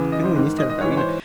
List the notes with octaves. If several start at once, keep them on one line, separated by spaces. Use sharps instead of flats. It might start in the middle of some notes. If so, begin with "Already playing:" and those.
Already playing: E2 C#3 E3
D#5
C5
G#2 D#3
D#5
D#5
G#2 E3 C#5
C#5
C5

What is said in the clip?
¿Por qué no viniste a la cabina?